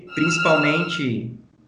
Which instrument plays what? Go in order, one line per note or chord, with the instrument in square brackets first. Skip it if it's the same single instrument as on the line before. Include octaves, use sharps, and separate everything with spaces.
[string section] E6 F6